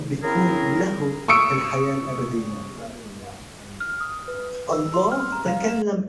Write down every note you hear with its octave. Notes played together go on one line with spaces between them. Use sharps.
C#3 C4 E4 G#4 A#4
C#6 D#6 E6 C#7 D7
F6
D#6
B4
E6
C6
F6
A#5
F5
E7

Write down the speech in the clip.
بيكون له الحياة الأبدية. الله تكلم